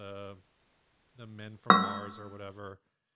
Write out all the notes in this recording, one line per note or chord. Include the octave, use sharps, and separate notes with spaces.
E6